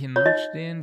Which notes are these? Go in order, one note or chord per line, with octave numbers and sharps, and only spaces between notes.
C#5
D#4 D#5